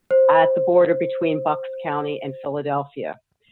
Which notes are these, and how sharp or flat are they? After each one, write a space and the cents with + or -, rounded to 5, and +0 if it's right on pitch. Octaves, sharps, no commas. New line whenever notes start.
C5 +10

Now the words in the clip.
at the border between Bucks County and Philadelphia.